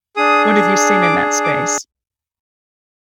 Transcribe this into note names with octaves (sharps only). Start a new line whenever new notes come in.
D4 G#4 D#6
D6
D6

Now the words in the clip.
What have you seen in that space?